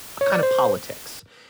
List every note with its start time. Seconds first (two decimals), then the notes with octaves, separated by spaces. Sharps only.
0.21 C#5
0.32 D5
0.43 C5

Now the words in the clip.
a kind of politics.